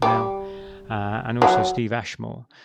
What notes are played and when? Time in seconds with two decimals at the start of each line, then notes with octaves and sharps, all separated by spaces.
0.02 G3
1.42 F#3